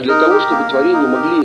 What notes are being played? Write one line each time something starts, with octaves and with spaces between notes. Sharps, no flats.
D#4 A#4
G4
A#3
A#3
D#4
G4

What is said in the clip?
для того, чтобы творения могли